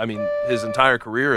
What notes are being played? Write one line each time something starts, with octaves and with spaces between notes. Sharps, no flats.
D5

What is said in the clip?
I mean, his entire career